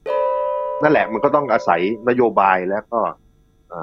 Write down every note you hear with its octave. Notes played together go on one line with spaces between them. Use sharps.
A4 C5 D5 B5